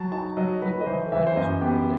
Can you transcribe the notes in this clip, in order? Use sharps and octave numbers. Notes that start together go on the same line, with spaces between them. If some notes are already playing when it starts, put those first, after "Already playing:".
Already playing: F#3 A5
D#4 A5
F#3 D#5
F#3 B4
D#5
E3 C5
E3 E5
C5
F#2 D#5
B3 G4